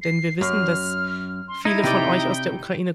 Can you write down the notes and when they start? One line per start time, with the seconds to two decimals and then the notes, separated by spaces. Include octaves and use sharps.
0.02 C7
0.41 F#2 F6
1.48 C6
1.65 D#4 E4 G#6
1.84 C3 D5 G5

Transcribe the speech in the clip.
denn wir wissen, dass viele von euch aus der Ukraine